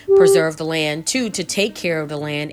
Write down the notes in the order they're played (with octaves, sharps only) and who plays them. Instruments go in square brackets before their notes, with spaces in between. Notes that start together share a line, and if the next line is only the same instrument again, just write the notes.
[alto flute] G4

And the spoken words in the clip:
preserve the land, two, to take care of the land,